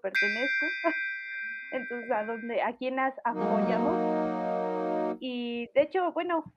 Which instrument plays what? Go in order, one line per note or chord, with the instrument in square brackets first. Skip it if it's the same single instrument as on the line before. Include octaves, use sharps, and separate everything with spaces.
[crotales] G6 B6 C7 D7 D#7
[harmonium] F#3 A#3 D#4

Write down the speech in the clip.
pertenezco, entonces a dónde, a quién apoyamos. Y de hecho, bueno,